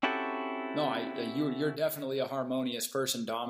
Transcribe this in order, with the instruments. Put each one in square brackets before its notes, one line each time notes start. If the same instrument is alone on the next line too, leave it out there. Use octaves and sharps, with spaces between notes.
[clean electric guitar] C4 C#4 E4 F#4 G4 A4